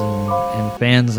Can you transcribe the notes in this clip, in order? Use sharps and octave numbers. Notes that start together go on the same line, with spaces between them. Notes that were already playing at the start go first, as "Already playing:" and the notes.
Already playing: A4 C5 F5 A5 C6
C5 F5 B5 D6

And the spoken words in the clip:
and, and fans